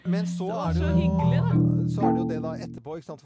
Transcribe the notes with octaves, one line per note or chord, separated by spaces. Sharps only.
F3
E2 E3
E3 F3 G3
B2 E3 A5
B2 E3 G3 D4 E4
A#3 C#4 E4 A4 G5 A5